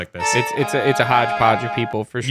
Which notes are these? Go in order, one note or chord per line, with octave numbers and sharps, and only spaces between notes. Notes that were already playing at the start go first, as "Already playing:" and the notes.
A4 D5 A#5
G#3 F5 G#5